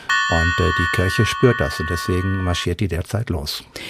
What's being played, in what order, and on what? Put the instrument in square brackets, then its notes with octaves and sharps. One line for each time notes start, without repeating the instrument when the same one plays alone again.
[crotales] C#6 D6 F#6 A6 A#6 G7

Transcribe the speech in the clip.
Und äh, die Kirche spürt das und deswegen marschiert die derzeit los.